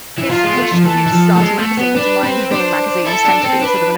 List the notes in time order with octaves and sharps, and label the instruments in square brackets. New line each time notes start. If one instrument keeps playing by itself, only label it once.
[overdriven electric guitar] E3
[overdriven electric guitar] F3 [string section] F4
[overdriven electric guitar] G#3
B3
A3
F3
[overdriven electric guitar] E3 [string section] A4
[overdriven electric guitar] E3
F3
A3
G#3
A3
B3
[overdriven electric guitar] D4 [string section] B4
[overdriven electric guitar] C4
[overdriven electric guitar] D4 [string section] C5
[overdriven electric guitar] E4 [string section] A4
[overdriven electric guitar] D4
C4
[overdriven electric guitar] D4 [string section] B4